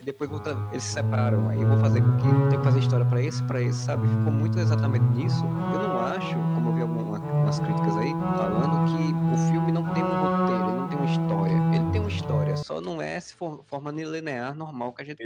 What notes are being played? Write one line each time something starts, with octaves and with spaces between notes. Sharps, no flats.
G#2
A2
A2
B2
C#3
B2
B2
A2
A2
B2
E3
F#3
E3
D3
E3
F#3
E3
E3
F#3
E3
E3
F#2
D3